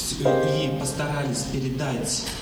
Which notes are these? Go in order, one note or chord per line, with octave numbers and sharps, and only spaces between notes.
G4 G#4 A#4 C5 D#5 F5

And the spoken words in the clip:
и постарались передать